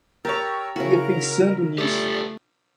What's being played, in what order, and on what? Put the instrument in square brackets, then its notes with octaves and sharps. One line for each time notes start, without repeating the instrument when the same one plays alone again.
[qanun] G4 A5 A#5 [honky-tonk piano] A#4 C#5 [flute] E6
[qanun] C#3 F#4 [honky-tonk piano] E4 [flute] A#4
[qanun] A3 [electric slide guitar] G4 A4 [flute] D5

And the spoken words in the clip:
E eu pensando nisso,